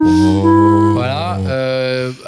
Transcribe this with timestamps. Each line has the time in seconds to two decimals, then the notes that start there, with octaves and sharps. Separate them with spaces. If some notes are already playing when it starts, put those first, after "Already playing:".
Already playing: D#4
0.42 E4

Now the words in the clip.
Voilà, euh,